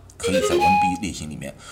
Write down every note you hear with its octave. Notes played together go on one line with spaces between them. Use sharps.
A#4
C5
G#4
F4
G#5